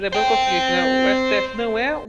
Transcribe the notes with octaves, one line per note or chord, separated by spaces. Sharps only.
C5 G5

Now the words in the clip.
lembrando que é o seguinte, né? O STF não é o